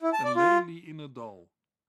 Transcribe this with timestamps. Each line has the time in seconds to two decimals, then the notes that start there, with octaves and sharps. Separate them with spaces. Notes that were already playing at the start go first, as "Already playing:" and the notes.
0.02 E4
0.13 A5
0.24 D5
0.36 F4